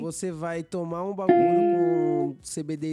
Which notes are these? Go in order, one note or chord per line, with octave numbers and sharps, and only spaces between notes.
F4